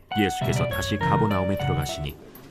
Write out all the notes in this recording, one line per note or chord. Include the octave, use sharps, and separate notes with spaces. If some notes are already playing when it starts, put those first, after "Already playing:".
F#5
C#2 B2 G3 E5
D5
C#5
E2 C#3 E3 A#4
D5
F#2 C#3 F#5
E5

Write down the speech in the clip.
예수께서 다시 가버나움에 들어가시니